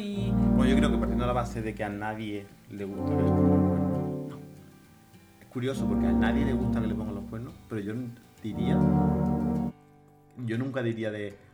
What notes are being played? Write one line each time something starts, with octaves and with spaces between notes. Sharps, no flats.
A#1 A#2 G3 A#3
F#2 D3 F#3 C4
C2 A#2 G3 A#3
D#2 D3 F#3 A#3